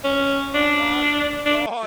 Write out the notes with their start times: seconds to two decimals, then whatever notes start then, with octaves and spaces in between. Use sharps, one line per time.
0.04 C#4
0.54 D4
1.46 D4